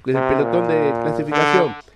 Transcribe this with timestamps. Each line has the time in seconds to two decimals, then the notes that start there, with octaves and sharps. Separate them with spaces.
0.14 C3
0.43 A#2
1.32 D3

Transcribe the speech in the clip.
en el pelotón de clasificación.